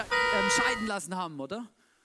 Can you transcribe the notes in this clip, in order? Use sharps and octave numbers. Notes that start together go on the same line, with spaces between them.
A#4 B4 D#6 A#6 B6